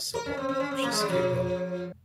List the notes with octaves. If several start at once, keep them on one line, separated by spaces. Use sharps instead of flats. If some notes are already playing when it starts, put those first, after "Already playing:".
A#4
C#4
C4
C4
C#4
C4
A#3
G#3
F#3
F3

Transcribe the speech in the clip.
sobą wszystkiego.